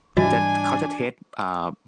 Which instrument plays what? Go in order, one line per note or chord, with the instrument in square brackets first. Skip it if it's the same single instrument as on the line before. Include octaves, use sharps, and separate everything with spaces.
[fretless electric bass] G#2 E3 G3 [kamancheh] D4 G#5 [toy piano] F#4 D#5